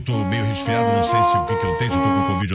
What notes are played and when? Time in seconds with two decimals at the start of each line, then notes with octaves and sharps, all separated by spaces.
0.12 C#4
0.67 A#3
1.08 F4
1.48 A#4
1.91 C#4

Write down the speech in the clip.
tô meio resfriado, não sei se o que que eu tenho, se eu tô com covid